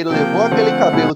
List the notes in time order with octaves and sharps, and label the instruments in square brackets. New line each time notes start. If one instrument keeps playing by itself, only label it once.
[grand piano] C3 F3 A#3 [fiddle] G5
[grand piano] D3 F3 A3 C4 [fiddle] F#5
[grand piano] B2 G#3 C4 E4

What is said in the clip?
ele levou aquele cabelo